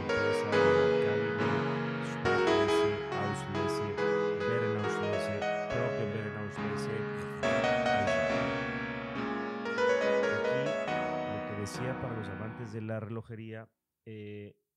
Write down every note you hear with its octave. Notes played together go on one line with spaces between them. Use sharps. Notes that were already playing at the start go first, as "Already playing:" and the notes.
Already playing: G#2 D#3 G#3 B3
A#4 C#5
F#2 C#3 E3 A#3 C#4 G#4 B4
F#2 C#3 E3 A#3 C#4
C#2 C#3 F#3 F#4 A#4
F#4
E4 G#4
E4 G#4
C#2 C#3 F#3 F#4
E4 G#4
G#2 E3 G#3 G#4 B4
G#4 B4
G#4
G#2 E3 G#3 F#4 A#4
D#5
C#5 E5
D#5 F#5
D#2 C#3 G#3 C#5 E5
D#2 C#3 G#3
C#2 B2 A#3 C#4 C#5 E5
D#5 F#5
D#5 F#5
C#5 E5
C#2 B2 A#3 C#4
A#2 G#3 C#4
A#4
B4
C#5
A#2 G#3 C#4 B4 D#5
A#4 C#5
B4 D#5
C#5 E5
D#2 D#3 F#3 B3 D#5 F#5
D#2 D#3 F#3 B3